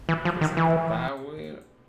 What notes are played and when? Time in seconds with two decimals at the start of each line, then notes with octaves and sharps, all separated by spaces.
0.09 E3
0.25 F3
0.41 D#3
0.57 E3